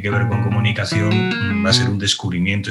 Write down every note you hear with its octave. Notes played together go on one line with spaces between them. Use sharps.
A#2
A#2
A#2
E3
F#3
A#3
G#3
B2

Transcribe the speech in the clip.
que ver con comunicación, mm, va a ser un descubrimiento.